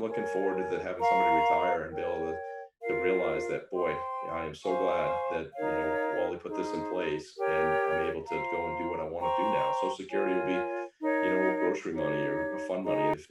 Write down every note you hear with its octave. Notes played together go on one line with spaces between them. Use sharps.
A#4 C#5 G#5
A#4 F5 A#5 C#6
A#4 C#5 G5
F4 A#4 F5
C5 G5 C6
C5 F5 G#5 C#6
D#4 A#4 C#5 F5
D#4 G#4 C5
G4 A#4 C#5 G5
F4 C5 F5 A#5
C5 G5 A#5 C#6
F4 A#4 C#5 G#5
D#4 A#4 C#5
D#4 G4 C#5
D#4 G#4 D#5 A#5